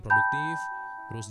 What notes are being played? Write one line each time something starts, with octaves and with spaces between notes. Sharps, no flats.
G5 A5 B5 G6